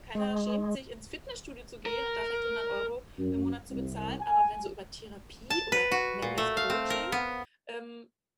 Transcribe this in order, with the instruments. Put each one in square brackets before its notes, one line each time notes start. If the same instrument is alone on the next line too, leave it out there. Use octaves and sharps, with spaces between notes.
[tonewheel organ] G#3
[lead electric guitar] A#4
[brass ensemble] F#2
C2
G#5
[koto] A5
B4
F#4
A#2
A3
F5
C4
A#4
B3